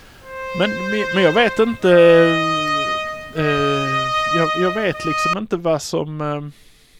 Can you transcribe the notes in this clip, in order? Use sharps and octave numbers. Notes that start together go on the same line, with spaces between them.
C5
D#5
D#5
D#5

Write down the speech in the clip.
Men, men jag vet inte, eh, jag, jag vet liksom inte vad som, eh,